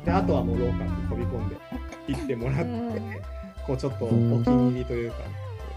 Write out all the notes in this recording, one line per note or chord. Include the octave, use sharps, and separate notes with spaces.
F#1 F2 F3 C#4
A#2
B3